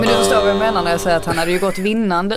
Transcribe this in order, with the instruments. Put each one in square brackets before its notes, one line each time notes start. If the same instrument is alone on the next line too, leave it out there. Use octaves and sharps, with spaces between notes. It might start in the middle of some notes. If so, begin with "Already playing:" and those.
[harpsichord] G2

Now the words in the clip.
Men du förstår vad jag menar när jag säger att han hade ju gått vinnande